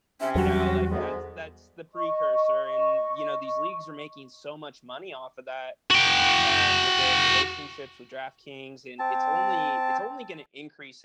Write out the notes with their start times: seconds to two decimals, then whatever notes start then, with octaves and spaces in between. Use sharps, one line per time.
0.20 C3 C4 C#4 E5
0.35 E2 F#3 G3 F#4
0.90 D2 G#2 B3
1.94 D#5 C#6
5.90 F#4 G5
8.99 C4 A5